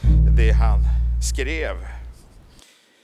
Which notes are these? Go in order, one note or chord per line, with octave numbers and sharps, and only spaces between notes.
A#1 D#3